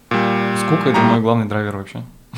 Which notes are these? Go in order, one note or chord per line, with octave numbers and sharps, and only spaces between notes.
A#2 G3
A2 G3 A#5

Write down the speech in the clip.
Скука— это мой главный драйвер вообще.